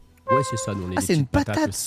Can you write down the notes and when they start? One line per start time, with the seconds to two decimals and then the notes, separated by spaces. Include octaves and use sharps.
0.29 C5